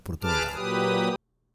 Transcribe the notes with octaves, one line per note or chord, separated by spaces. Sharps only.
G#4 B4 A5 D6 F6
A#2 F#3 G4 B4 D#6